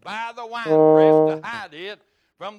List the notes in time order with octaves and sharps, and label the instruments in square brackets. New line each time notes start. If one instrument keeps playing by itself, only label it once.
[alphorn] D#3